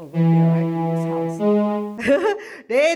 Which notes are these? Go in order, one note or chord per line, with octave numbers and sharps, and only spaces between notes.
E3
G#3